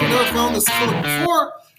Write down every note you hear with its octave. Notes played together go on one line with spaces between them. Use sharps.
D3 E3
E4 G4
D#2
A#3 F4
B1 E2
D3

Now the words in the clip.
We never found this chilik before.